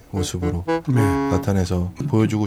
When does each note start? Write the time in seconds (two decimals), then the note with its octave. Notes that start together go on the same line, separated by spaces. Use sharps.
0.15 D3
0.42 D3
0.68 E3
0.94 C#3